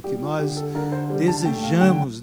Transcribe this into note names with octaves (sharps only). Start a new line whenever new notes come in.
G3 G4
F4
D3 G4
A4
D3 A#4
C5
G3
A5
A3 G5
F5
D3 G5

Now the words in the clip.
que nós desejamos.